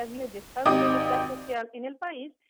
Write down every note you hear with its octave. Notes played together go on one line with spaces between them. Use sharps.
G#1 D#4 G4 D6 D#6